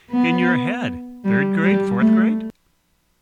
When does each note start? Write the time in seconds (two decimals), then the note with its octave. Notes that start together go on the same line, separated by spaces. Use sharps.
0.11 B3
1.25 G3
1.63 G3
2.00 A3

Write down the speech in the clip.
in your head? Third grade, fourth grade?